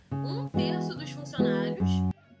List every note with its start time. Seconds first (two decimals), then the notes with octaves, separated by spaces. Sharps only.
0.11 C#3
0.54 E3 G#3 B3 F#4
0.96 C#3
1.38 E3 G#3 B3 F#4
1.80 F#2